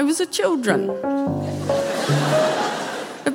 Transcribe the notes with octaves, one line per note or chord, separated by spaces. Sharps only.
G3
C5
C#4
G1
C#5
D3
D#5
G#5